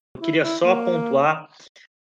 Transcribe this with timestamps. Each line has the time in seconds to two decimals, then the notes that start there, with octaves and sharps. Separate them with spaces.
0.20 E4
0.41 E4
0.63 A#3